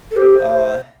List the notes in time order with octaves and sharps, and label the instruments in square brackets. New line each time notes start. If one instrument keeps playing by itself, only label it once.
[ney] A4
[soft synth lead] G4 [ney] C5
[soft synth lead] C5